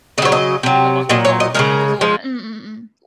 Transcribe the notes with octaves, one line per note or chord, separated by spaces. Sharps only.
C#3 F#3 C#5 D#5
D#5
C3 F#3
A#2 F#3 D#5
C#5
D#5
C#3 F3 G#3 A#4
F3 G#3